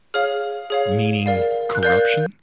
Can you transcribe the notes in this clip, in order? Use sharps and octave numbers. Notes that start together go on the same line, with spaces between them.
G#4 C#5 F5 F6
G#4 C#5 F5
A#4 D5 F5
F#6
A#4 D5 F5 G6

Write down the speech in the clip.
Meaning Corruption.